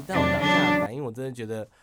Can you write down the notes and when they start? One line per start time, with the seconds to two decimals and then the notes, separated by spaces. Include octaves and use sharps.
0.13 F2 C3 D#3 F#3 D4
0.42 E2 C#3 F#3 D4